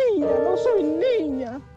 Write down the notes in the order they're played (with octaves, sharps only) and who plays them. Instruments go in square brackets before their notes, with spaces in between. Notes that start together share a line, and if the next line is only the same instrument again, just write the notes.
[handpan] A4 A#4 D5 D#5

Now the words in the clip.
niña, no soy niña.